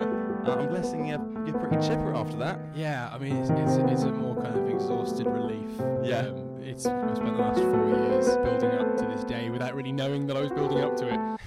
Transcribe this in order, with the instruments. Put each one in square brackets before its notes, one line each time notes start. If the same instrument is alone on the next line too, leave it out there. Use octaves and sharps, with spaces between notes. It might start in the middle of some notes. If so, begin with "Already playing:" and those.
Already playing: [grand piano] A3 B3 A4 B4
G3 G4
G3 G4
B3 B4
B3
B3
A3
A3
B3
D#3 D#4
C3 C4
D#3 D#4
C3 C4
B3
A3
A3
B3
G3 G4
F#3 F#4
B3
A3
B3
A3
C3 C4
C3 C4
B3
A3
A3
B3
F#3 F#4
A3 A4
B3 B4
B4
C4 C5
B3 B4
C4 C5
B3 B4
A3 A4
B3 B4
C4 C5
F#4
G4
A4
B3 B4
A3 A4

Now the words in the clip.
uh, I'm guessing you're, you're pretty chipper after that. Yeah, I mean, it's it's it's a more kind of exhausted relief. Yeah. um, it's I've spent the last four years building up to this day without really knowing that I was building up to it.